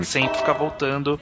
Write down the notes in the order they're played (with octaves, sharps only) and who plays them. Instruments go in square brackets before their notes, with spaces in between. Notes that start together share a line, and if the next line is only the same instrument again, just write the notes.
[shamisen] D#4 G4 [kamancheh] E5
[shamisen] D#4 G4
G#3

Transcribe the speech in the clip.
que sempre ficar voltando